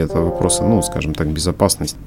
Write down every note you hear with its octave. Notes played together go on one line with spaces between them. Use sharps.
G3
F3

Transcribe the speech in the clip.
Это вопросы, ну, скажем так, безопасность.